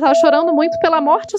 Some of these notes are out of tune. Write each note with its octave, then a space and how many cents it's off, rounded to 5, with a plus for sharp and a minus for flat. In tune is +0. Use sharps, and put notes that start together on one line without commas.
E5 +15